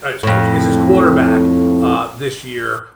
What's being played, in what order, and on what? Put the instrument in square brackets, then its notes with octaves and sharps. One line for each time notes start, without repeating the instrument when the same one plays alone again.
[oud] F2 A2